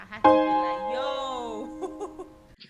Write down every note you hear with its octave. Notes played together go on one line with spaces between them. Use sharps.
D#4 C5 G#5